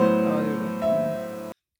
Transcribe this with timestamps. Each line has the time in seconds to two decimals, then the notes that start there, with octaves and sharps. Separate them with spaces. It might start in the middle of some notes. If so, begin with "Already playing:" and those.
Already playing: A2 F#3 B3 C5
0.82 E5